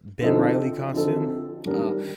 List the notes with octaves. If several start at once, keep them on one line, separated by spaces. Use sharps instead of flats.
D3 F3 C4 D#4 A4
D3 F3 C4 D#4 A4
D#3 G3 D4 G4 A#4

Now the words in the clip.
Ben Riley costume. Oh,